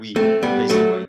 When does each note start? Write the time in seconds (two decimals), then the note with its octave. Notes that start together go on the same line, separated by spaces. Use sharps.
0.16 A3 C4
0.43 G3 B3
0.70 F#3 A3